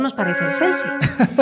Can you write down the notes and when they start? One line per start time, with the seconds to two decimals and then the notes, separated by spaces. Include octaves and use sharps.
0.16 C#4 C5 F#6